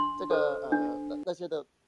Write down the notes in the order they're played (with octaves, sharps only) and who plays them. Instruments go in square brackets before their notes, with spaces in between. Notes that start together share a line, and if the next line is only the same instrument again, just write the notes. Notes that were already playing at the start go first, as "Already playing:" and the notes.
Already playing: [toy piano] D4 C6
A4 C5
D4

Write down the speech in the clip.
这个呃，那那些的